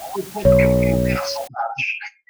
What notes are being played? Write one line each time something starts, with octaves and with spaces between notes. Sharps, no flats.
B1 C#5